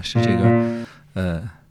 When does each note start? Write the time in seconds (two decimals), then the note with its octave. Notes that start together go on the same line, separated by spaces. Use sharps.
0.15 A#2
0.44 A#2